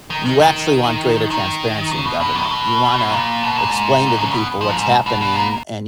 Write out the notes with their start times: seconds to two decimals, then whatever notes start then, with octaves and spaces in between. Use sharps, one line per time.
0.10 D#3
0.26 D#3
0.41 D#3
1.31 D#3
1.91 C#3
2.05 B2
2.21 B2
2.35 D#3
2.45 C#3
2.51 B2
3.11 A#2
3.43 B2
3.56 A#2
3.70 G#2
4.07 D#3
4.18 C#3
4.31 B2
4.61 F3
4.69 A#2
4.76 G#2
5.06 B2
5.21 B2
5.35 A#2